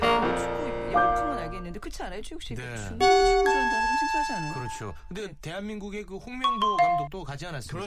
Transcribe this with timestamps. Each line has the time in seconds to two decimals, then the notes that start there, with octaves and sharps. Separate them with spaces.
0.02 A#1 A#3
0.22 F2 A#2 F3
0.94 F5 D6 G6
3.01 G4 F#5
3.46 A5 G#6
6.44 C#6
6.62 C6
6.79 F5